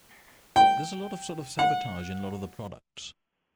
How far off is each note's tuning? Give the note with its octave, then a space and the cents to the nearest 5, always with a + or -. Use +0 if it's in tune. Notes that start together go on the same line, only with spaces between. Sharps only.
G5 -10
F#5 -30